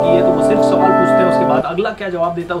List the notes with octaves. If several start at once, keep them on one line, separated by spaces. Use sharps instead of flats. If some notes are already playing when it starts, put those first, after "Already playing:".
Already playing: C3 A3 D4
E5 A5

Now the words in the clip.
की है तो वो सिर्फ़ सवाल पूछते हैं, उसके बाद अगला क्या जवाब देता है,